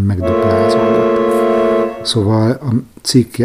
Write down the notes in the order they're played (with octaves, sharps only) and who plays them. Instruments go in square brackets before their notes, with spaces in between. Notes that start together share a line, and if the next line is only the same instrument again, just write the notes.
[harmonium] A3 A#3 F4 C#5 E5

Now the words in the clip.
megduplázódott. Szóval a cikk,